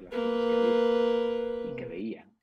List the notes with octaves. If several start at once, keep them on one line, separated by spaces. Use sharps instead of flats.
A#3 B4